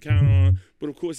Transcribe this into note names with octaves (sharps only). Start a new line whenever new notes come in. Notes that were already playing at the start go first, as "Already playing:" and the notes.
A2
F#2
C#3
G#2
F#2